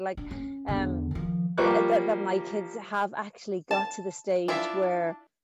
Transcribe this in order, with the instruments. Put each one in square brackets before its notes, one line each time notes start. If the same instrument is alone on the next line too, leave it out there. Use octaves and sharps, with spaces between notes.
[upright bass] D4
C#4
E2 D3
D#3 F3
[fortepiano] F3 G3 A#3 C#6 D6 F#6
[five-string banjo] A5
D4 E4 F4 E5